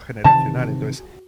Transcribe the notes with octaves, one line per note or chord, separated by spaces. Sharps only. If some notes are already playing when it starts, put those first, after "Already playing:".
C3 D#3 E3 A5